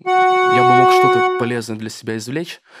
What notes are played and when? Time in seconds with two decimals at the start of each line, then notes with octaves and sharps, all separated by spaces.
0.06 F#4 F#5